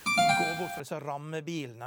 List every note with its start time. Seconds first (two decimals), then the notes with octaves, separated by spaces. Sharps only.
0.06 D6
0.18 F5
0.29 G5